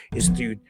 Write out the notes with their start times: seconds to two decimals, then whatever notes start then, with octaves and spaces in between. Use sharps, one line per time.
0.12 D3
0.20 F3
0.27 B3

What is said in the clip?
is through